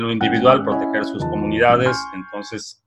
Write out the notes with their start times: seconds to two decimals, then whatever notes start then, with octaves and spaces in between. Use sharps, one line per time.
0.21 G#1 C#4 F#5 G5 F#6
0.72 C#4 E4 C#5 D#5 F#5 G#5
1.19 E2 D#3 F3 A5
1.69 A1
1.86 G#5 C6 C#6 F6 G6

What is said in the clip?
lo individual, proteger sus comunidades. Entonces,